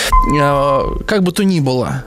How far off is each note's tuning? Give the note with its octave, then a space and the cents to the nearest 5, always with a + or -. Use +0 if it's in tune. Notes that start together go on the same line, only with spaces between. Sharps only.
C6 -25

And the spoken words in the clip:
Э, как бы то ни было,